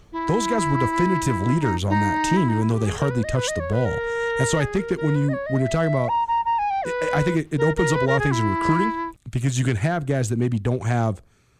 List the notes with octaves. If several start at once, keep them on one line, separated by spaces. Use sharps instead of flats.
E4
D#4
D#4
E4
D#4
E4
G4
G#4
A#4
B4
D#5
B4
D#5
C#5
B4
A#4
G#4
A#4
A#4
B4
D#5
C#5
D#5
E5
A#5
A#5
A#5
G#5
G5
B4
A#4
A#4
B4
A#4
G#4
E4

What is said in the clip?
those guys were definitive leaders on that team, even though they hardly touched the ball. And so I think that when you when you're talking about, I think it, it opens up a lot of things in recruiting because you can have guys that maybe don't have